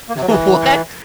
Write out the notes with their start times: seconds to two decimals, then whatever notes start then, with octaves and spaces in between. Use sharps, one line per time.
0.09 A#3
0.15 C3
0.22 F#3
0.28 E3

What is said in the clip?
what?